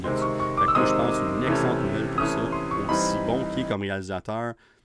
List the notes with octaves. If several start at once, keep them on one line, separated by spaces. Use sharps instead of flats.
C3 D#3 G#3 C4
C#6
C#6
D6
E6
C3 D#3 G#3 C4 D#6
C3 E3 A3 C#4
C3 E3 A3 C#4 D#6
C6
C#6
E3 G3 C4 D#4 B5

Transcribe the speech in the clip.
de ça. Fait que moi, je pense une excellente nouvelle pour ça. Aussi bon qui est comme réalisateur,